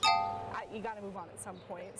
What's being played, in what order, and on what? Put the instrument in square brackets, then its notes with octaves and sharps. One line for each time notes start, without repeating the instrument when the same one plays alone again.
[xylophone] F5 G5 A5 D#6